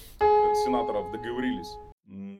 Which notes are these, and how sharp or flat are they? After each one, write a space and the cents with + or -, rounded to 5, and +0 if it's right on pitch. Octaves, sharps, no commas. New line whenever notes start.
G#4 +20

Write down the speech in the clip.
сенаторов договорились